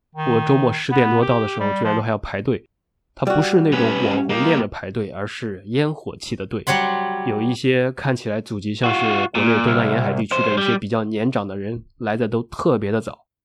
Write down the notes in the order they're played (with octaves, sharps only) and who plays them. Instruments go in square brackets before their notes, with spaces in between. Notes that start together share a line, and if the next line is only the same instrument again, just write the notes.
[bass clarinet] D#3
B3
G4
G3
F3
[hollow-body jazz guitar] G3 F#4
[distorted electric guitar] C#4 B4
A#3 G4
[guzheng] F#3 G3 C#5 F#5 C6
[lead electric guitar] F4 F#4
A#2
C2
B1 C5
G3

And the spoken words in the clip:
我周末十点多到的时候，居然都还要排队。它不是那种网红店的排队，而是烟火气的队。有一些看起来祖籍像是国内东南沿海地区的一些比较年长的人来的都特别的早。